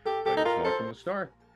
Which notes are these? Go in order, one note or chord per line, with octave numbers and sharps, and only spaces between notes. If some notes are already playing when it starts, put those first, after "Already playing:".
G4 A4
G4 A4
D#4
F4 A#4
A4 C5